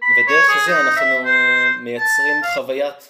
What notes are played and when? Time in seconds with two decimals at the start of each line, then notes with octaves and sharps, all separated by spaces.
0.02 B5
0.28 C#5
0.48 G#4
0.67 D#4
0.96 E5
1.25 C5
1.98 A5
2.43 F5